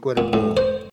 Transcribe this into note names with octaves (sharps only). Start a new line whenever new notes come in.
A#2
A2
C5